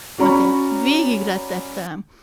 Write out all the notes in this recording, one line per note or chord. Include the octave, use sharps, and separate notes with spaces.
C#4 F#4 D5 A#5 B5 C#6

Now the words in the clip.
mert én végigrettegtem.